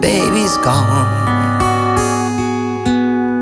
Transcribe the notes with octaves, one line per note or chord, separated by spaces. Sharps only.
C#4 G4 D5 D#5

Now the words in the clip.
Baby's gone.